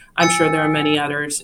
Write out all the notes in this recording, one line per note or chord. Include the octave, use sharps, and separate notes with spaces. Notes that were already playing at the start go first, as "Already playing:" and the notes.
G#5 E6 A6 C#7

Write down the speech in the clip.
I'm sure there are many others.